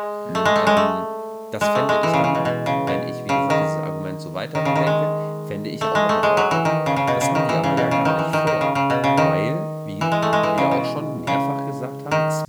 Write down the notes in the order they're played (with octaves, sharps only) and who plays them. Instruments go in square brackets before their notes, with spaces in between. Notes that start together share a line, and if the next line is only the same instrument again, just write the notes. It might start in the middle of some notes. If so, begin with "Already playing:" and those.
Already playing: [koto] G#3
A3
G#3
A3
G#3
A3
G#3
A3
G#3
E3
C#3
C#3
B2
B2
C#3
B2
C#3
D#3
D#3
C#3
D#3
G#3
A3
G#3
A3
G#3
F#3
E3
D#3
C#3
C#3
B2
C#3
D#3
E3
C#3
B2
C#3
D#3
E3
D#3
D#3
C#3
C#3
B2
C#3
D#3
E3
G#3
A3
G#3
E3
C#3
B2
C#3
D#3